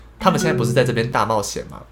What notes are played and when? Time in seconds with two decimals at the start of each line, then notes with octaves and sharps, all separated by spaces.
0.21 A3
0.31 F#3
0.41 F#4
0.51 C3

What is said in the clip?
他们现在不是在这边大冒险吗？